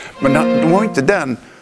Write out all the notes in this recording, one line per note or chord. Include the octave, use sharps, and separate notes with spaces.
F3 A#3 F4 C5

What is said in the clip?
Men de har inte den